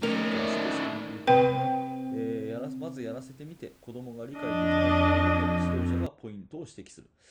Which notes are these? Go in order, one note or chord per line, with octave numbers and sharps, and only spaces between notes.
D#3 A3 A#3 C#4 D#4 A#4
A2 D5 E5
C3 C4 B4 G5
F2 D4 D#5